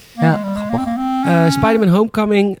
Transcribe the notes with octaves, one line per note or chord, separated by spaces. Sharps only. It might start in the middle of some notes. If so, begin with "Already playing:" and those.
A#3
G#3
G3
G#3
A#3
C4
A#3
C4
C#4